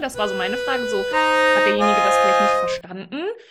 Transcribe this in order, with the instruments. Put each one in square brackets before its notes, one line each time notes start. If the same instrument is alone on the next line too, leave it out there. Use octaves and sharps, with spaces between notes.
[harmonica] B4
[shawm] D#4 [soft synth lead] C5 [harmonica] A#5
[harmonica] F4 G#5 [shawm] D#5